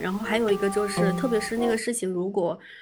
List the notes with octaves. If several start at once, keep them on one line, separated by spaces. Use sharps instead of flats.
A#3 F4 A#4
G4 G#4
F3
C4 E4 F#4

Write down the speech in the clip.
然后还有一个就是，特别是那个事情，如果